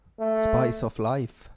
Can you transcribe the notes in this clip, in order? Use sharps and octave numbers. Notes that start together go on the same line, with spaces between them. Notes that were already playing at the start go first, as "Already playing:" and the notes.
A3